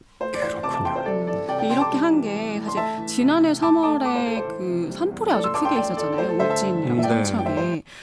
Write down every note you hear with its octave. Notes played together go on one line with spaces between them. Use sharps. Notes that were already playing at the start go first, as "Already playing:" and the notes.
A3 C5
D5
E3 C5
C3 A5 D6
A5 D6
C3 G5 C6
C5
G3 A4 D5
E3 A4 D5
C3 D5 G5
D5 G5
C3 G5 C6
A5 D6
G3
E3
A2
A2
C6
A3 E5 A5
E3
C3
C3
A2 A5 D6
A3 A5 D6
A3 A5 D6
C5
A2 A4
C5
E3
C3
G3
E2
A2 A4 D5
C6 E6
A3 A5 D6
G5 C6
A3 D5 G5
A2 A4 D5
A4
A3 C5
A4
D3 C5 E5
E5 A5
G2
G2
E5
A2 D5 G5
G3
G5
G3 C5 E5
C5